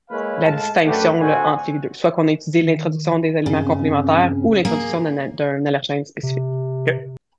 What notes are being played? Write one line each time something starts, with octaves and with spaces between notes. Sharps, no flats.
G#3 A#3 E4 B4 C#5 F5
A2 G#3 F5 A5
F#2 A3 D4 G4 B4 F#5
A2 D3 C4 F#4 F#5 G#5
D#3
G2 C#3 C4 C#4
A#3 G#4
C3